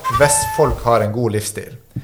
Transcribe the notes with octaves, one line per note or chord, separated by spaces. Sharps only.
C6
D6
A5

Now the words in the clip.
hvis folk har en god livsstil.